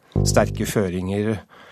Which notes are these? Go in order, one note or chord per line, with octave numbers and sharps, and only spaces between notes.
G1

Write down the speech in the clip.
sterke føringer